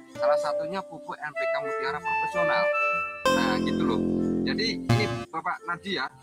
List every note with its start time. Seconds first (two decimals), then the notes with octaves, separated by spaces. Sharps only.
0.15 D4
1.36 E5
1.62 A4
2.04 A5
2.33 D5
2.73 E6
3.26 F1 C5
4.89 A#2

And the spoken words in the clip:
Salah satunya pupuk NPK Mutiara profesional. Nah, gitu loh. Jadi ini Bapak Nadia,